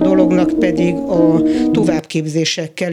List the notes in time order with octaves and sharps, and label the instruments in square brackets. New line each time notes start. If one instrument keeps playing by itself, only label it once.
[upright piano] C#4 [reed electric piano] D#4
[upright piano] A#3
E4
A#3
C#4
A#3
[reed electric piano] D#4 [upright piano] E4
[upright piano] A#3
B3
E3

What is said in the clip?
dolognak pedig a továbbképzésekkel